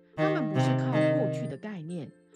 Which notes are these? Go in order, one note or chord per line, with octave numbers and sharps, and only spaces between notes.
D#3
C3
D#3